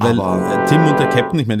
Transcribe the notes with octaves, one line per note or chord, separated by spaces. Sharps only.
F#1 F#3 A3 C4 G4 B4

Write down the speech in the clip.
weil Aber- äh, Tim und der Captain, ich meine,